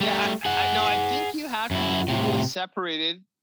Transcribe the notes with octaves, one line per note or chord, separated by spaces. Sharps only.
G3 A3
G#4 F#5
F#2 E4
A2 C3